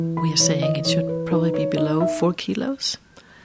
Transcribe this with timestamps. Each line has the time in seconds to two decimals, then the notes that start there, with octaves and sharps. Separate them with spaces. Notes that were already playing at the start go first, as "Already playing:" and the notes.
Already playing: E3
0.17 B5
0.40 E3 C#5
0.62 D#5
0.85 E3 C#5
1.09 B4
1.31 D#4 B4
1.54 C#5
1.77 D#4 D#5
2.00 E5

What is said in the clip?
we are saying it should probably be below four kilos.